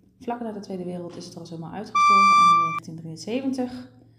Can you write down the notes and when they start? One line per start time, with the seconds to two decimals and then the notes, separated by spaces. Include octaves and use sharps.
1.95 D6